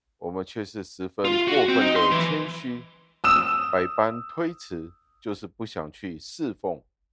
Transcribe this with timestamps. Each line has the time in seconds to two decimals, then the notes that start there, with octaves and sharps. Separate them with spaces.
1.25 F4
1.48 F#4
1.69 C4
1.81 D#4
1.96 C6
2.12 E3
3.24 D#6 E6 E7